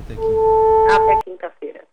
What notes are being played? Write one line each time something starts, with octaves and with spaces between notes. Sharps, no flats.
A4